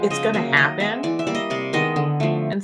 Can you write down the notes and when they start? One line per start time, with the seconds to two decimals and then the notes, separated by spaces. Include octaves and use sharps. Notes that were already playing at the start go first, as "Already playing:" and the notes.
Already playing: F3 G#3 B3
0.10 C#3 D#5
0.34 F#3 A#3 E5
0.57 D#3 D#5
0.80 G#3 B3 E5
1.03 E3 D5
1.19 E5
1.27 G3 A#3 D5
1.35 D#5
1.50 C3 D5
1.73 D#3 G#3 B3 D#5
1.96 D3
2.20 F3 A3